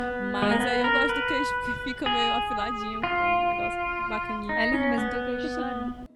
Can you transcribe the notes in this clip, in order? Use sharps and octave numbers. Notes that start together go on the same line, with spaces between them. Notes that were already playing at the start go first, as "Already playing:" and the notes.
Already playing: B3
G#3
A#3
B3
A#4
B4
G#4
F4
D#4
C#4
B3